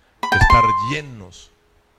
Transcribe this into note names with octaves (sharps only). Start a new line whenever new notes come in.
B5
G5
A5
C6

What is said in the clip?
estar llenos